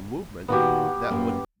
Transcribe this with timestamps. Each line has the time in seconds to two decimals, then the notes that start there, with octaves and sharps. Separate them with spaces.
0.48 A#2 D#3 B3 F#4 G4
1.10 F#2 A#3